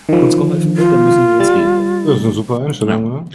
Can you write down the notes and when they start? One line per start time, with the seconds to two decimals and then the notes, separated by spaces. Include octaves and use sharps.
0.09 D#3 F3
0.77 F4
1.40 G3 A6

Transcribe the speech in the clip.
uns geholfen wird, dann müssen wir jetzt denen helfen. Das ist eine super Einstellung, oder?